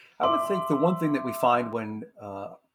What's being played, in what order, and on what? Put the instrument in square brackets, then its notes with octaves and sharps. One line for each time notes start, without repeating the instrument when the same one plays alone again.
[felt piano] E5 D6 [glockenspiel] C6